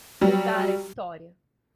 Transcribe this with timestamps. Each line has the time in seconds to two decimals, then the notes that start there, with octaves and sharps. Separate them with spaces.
0.21 F#3 G3